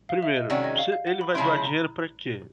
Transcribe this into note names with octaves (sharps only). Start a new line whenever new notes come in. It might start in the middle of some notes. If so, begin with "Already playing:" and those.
F5
E5
D#5
C3 D#3 G#3 C#4 F#4 D5
D#5
F5
F5
F#5
B5
C#3 F3 G#3 C#4 E4 C6
B5
B5
A#5